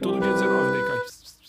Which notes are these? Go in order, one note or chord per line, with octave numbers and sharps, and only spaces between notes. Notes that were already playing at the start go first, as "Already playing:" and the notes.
C2 G4
B4